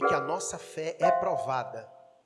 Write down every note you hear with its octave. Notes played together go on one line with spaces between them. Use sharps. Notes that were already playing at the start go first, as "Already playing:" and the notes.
F#4 G#4 A#4 B4 D5 F#5
C5 E5 F5 G5 C6